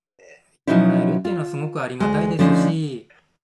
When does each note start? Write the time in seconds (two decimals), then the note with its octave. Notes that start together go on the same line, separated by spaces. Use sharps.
0.67 B2 F3 F#3 C#4 D#4 E4
1.25 F4
2.00 D2 G#3
2.39 D3 F3 A3 C#4 D#4 D5